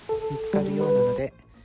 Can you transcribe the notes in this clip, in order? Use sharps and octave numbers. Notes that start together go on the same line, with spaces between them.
A4
G3
B4